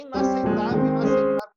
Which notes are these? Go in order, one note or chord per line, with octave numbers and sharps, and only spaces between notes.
G3 C4 G4 C#5
A#2 F3 G#3
D#3 G#3 C4
G#3 C#4 G#4 C5